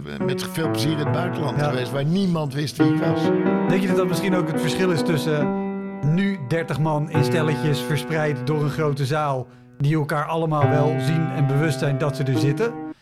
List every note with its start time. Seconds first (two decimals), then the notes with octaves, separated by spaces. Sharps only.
0.20 F#3
0.64 A2
1.06 B2
2.80 D#3
3.02 E3
3.24 F#3
3.46 G3
3.68 B3
3.89 F#3
4.11 E3
4.32 D#3
4.54 B3
4.97 B3
5.41 G3
7.14 B2
10.61 C3
12.35 D#3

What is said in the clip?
met veel plezier in het buitenland Ja. geweest, waar niemand wist wie ik was. Denk je dat dat misschien ook het verschil is tussen nu 30 man in stelletjes verspreid door een grote zaal, die elkaar allemaal wel zien en bewust zijn dat ze er zitten?